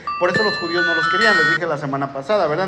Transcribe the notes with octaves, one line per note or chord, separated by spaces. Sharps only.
D6
A6
F#6
E6
A#6
F#6